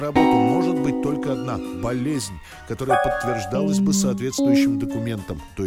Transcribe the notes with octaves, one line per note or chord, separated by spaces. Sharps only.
C4 D#4 F#4 B4 F#5 A#5
C#5 D5 F#5 G5 D#6 G#6
G3
C#4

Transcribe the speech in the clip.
работу может быть только одна– болезнь, которая подтверждалась бы соответствующим документом, то